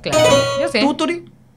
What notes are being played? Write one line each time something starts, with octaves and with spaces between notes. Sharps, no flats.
D#4
F#5
B4
C#4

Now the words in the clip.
Claro, yo sé. ¿Tú, Turi?